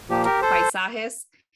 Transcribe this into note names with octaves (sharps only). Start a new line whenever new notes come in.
A#2 F3 A#3 G4
G4 A#4
A4 C5